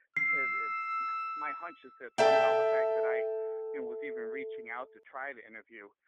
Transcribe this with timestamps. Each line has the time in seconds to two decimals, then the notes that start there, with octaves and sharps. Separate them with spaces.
0.17 E6 C7
2.18 A4 E5 G5